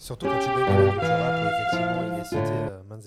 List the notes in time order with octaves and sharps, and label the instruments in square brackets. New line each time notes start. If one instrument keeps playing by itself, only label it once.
[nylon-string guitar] C#4 [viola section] G4
[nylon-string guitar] G2 B2
[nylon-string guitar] E3 [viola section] F5
[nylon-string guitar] F3 E4
A2 D3 F4